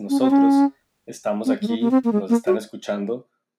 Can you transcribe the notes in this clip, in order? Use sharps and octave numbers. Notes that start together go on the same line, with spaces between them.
C#4
C4
C#4
C4
G#3
A#3
A#3
C4
A#3
G#3
A#3
F#4